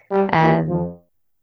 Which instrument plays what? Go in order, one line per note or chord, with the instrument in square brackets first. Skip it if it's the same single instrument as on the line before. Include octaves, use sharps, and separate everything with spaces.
[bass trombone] G3
[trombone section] D#2 D#3 [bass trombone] A#2
[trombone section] F2 F3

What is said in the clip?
Um,